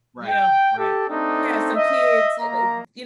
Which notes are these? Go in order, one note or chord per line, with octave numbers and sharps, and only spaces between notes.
G5
G4 A4
A3 C4 D4 D#4
D#5 E5
A#3 A#5